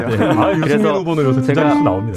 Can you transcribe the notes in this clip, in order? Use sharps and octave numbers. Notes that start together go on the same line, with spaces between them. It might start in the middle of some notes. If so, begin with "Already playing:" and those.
D#4
C4
D4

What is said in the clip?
네, 네. 아, 유승민 후보는 요새 두 자릿수 나옵니다.